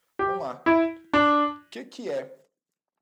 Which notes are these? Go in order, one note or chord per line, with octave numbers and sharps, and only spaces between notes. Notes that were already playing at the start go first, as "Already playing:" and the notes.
G4
E4
D4